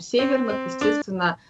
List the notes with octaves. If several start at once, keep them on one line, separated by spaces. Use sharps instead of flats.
C4
C4
D4